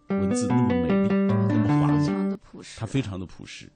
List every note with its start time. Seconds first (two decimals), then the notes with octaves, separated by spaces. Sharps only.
0.10 G3
0.31 B3
0.50 B2
0.70 B3
0.90 G3
1.10 G3
1.29 A2
1.50 D4
1.69 D3
1.89 D4
2.08 G3